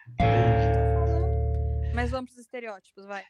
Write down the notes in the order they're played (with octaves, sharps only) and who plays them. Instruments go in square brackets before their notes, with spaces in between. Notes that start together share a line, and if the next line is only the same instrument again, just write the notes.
[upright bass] A1 D2 [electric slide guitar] A4 C#5 F5